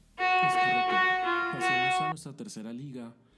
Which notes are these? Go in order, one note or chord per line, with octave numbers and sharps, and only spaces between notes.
F#4
F#4
F#4
F4
F#4